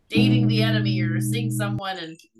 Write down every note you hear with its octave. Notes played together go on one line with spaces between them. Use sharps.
B2 G#3 D#4